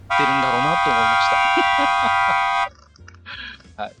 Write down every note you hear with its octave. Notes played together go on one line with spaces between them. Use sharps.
F5 G5 B5 C#6 D#6 F6